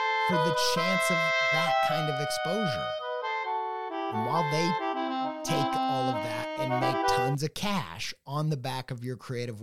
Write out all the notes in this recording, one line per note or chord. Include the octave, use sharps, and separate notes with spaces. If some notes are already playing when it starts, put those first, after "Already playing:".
Already playing: A4 C5
B4 D#5
B4 D#5
C5 E5
E5 G5
D#5 F#5
B4 D#5
A4 C5
F#4 A4
E4 G4
F#4 A4
A4 C5
E4 G4
C4 E4
C4
D#4
C4 E4
C4
D#4
D#4
D#4 F#4
E4 G4
E4 G4
G4 B4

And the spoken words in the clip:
for the chance of that kind of exposure. And while they take all of that and make tons of cash on the back of your creative